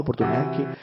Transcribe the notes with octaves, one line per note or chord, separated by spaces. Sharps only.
C3 E3 F#4